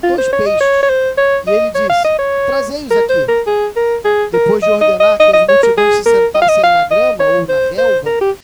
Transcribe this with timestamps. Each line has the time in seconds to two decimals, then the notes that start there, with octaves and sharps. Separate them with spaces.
0.03 F4
0.18 C5
0.32 C#5
0.46 D#5
0.61 C#5
0.82 C#5
0.90 C5
1.17 C#5
1.47 D#5
1.75 C#5
1.90 F5
2.04 D#5
2.19 C#5
2.91 A#4
3.10 C5
3.28 A#4
3.47 G#4
3.76 A#4
4.04 G#4
4.34 A#4
4.62 D#5
4.81 D#5
5.00 D#5
5.20 D#5
5.33 D#5
5.48 C#5
5.63 A#4
5.77 G#4
6.06 A#4
6.35 D#5
6.42 F5
6.49 D#5
6.63 F5
6.91 D#5
7.20 C#5
7.49 C5
7.78 C5
8.06 A#4
8.21 G4